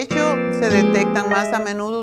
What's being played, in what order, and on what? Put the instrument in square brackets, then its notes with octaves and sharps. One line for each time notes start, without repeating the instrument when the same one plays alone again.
[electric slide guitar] F3 A#3 C4 [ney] B4 [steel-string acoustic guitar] D5
[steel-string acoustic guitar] G#3 G4 [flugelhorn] G#4
[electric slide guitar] D#5 E5